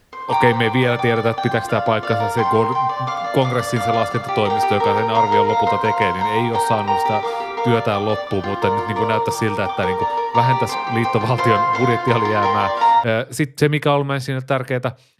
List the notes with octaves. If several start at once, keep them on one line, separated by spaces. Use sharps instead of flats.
C5
G5 A#5 D6
C5
G5 A#5 D6
D5
G5 D6
D5
D6
G5
F4
D5 F5
F4
D5 F5
A#4
G5 C6
A#4
G5 C6
D5
F5 D6
D5
F5 D6
D5
F5 D6
D5
F5 D6
G4
A#4 G5
G4
A#4 G5
A#4
F5 A#5
A#4
F5 A#5
C5
F5 A#5
C5
F5 A#5
G4
A#4 G5 A#5
G4
A#4 G5 A#5
G4
A#4 F5 D6
G4
A#4 F5 D6
D5
G5 D6
D5
G5 D6
F4
A#4 D5
F4
A#4 D5
A#4
G5 D6
A#4
G5 D6
A#4
D5 A#5
A#4
D5 A#5
G4
C5 G5
G4
C5 G5
F4
C5 F5 C6
F4
C5 F5 C6
F4
A#4 G5 C6
F4
A#4 G5 C6
D5
F5 A#5